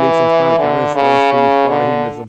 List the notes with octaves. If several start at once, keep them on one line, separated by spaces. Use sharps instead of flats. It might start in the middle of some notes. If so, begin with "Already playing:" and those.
Already playing: E3
D3
C#3
C#3
D3